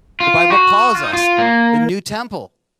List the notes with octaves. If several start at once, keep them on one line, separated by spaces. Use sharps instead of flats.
F4
F#4
F4
D#4
F4
A#3